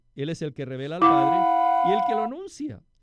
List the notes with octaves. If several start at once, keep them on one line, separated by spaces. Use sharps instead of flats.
E4 F5 F#5 B5 D6